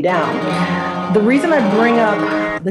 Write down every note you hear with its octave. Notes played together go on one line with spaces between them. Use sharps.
G3
G#2 G#3
A#2 A#3
G#2 G#3
F#2 F#3
F2 F3
G#3
G3
F#2 F#3
G2 G3
A#3
A2 A3
G#2 G#3
G#2 G#3
G#2 G#3
G#2 G#3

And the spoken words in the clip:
down the reason I bring up the